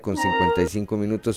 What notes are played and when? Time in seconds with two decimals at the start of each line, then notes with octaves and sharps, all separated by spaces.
0.11 D#4
0.17 C4 A#5
0.31 A#4
0.44 A#4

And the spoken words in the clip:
con 55 minutos.